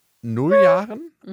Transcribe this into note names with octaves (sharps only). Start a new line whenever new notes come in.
C#5